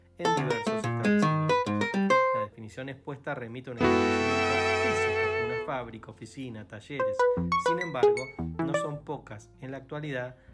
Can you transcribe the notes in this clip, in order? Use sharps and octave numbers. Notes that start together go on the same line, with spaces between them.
A4
D2
A#4
A3
A#2
G#3
D#3
B4
G#2
A#4
G3
C5
F#2 G#3 B3 E4 F#4 A4 E5 G5
C5
B4
F2
C#6
B4
B6
G#4
C#7
E2
E3
D5